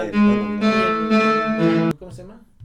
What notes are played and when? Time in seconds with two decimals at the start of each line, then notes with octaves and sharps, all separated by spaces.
0.13 G#3
0.61 A3
1.11 A3
1.59 E3